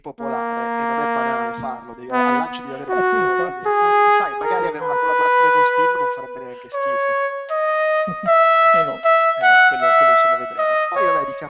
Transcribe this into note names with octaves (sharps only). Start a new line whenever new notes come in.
A#3
B3
F#4
G#4
A#4
B4
C#5
D#5
E5
E5
F#5
E5
D#5
C#5